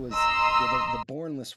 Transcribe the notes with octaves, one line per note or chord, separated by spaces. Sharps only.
D#5 A#5 C6 E6